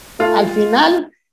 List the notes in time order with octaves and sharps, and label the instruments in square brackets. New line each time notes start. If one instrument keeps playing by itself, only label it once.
[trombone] A3 [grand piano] F4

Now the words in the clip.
al final